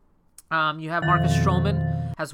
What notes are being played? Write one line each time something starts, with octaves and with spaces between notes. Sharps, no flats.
F2 B2 D#3 F5 A6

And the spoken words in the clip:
Um, you have Marcus Stroman as